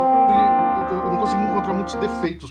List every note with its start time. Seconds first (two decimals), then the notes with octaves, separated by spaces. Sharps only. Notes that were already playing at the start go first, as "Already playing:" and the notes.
Already playing: F3 C4
0.13 A#3
0.36 D4
0.59 F3
0.81 F3
1.03 A#3
1.26 D4
1.48 F3
1.70 F3
1.93 A#3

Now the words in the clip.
eu não consegui encontrar muitos defeitos